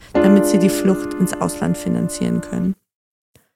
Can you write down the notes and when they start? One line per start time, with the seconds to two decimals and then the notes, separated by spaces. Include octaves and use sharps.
0.14 G#3 D4 F4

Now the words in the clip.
damit sie die Flucht ins Ausland finanzieren können.